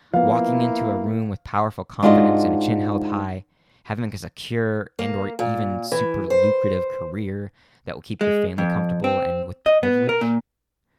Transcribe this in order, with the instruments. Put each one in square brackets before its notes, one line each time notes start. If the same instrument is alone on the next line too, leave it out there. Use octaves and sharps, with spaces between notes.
[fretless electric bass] F3 B3 [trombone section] A#3 E4 [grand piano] F5
[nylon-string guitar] G#2 D4 F4 F#4 A#4 D#5
[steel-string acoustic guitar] A#3
A#2
E3
C5
[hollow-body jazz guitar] G#3
F2
C4
D#5
B3
A#4
A#2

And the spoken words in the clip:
walking into a room with powerful confidence and a chin held high, having a secure and or even super lucrative career that will keep your family comfortable and with privilege?